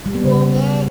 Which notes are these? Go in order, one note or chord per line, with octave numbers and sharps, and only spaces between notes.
G3
B3
C#3